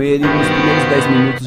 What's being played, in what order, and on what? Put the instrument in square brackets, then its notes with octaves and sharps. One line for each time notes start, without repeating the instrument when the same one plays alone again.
[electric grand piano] G2 D#3 [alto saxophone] B3 [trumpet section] F#4 C5 G5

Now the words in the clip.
ele, nos primeiros 10 minutos